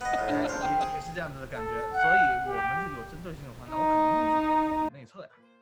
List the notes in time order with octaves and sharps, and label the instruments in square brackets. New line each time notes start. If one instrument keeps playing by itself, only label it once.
[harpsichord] B3 D#5
A#1 A2
[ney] D4
[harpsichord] A#1 C5 F5
[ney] G5
[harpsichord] G#4
[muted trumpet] A4
F#5
G4
[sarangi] D#4